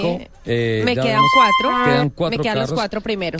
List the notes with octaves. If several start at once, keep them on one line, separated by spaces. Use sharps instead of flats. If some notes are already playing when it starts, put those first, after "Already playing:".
C6
B3